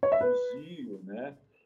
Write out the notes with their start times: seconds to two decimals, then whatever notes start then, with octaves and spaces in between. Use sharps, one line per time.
0.03 C#5
0.12 E5
0.21 B4